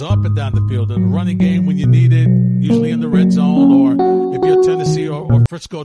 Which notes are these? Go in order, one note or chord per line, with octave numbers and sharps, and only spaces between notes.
G#2
G#2
F#3
F#3
B2
F#3
A#3
F#3
C#4
F#4
F#4
D#3
A#2